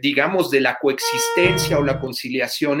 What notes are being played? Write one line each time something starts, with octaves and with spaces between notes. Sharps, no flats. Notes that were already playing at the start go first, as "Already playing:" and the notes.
A#4
F1 D#3 E3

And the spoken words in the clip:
digamos, de la coexistencia o la conciliación